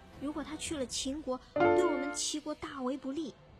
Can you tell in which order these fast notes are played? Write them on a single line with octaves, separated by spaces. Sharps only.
D4 F4 A4